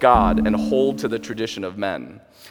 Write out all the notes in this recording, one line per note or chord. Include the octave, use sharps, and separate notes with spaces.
A3 D4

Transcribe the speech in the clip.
God and hold to the tradition of men.